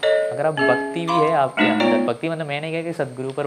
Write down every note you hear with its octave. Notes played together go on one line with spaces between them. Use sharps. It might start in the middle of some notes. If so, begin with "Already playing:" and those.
A4 C#5 D#5
C#4 G#4 E5
F5 B5 C6 D6
G#3 A3 D4 D#4 F#4 C5
B3 F4 C#5 D5 A#5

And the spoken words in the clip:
अगर आप भक्ति भी है आपके अंदर भक्ति मतलब मैं नहीं कह कि सदगुरु पर